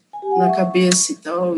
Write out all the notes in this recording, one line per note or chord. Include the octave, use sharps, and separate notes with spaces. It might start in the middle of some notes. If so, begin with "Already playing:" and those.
G#5
G4
F#5
E5
C#6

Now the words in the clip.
na cabeça e tal.